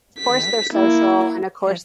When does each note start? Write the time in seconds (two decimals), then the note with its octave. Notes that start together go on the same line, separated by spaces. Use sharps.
0.19 B6
0.73 A#3 E4